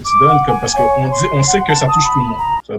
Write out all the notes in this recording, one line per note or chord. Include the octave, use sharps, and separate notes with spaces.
D6
F#5
G#5
C#5
C6
F#5
A5
D#6
B5
A#5